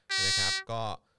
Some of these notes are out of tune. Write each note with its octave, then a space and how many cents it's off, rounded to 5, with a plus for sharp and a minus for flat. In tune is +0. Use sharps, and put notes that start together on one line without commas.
G4 -35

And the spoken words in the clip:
นะครับก็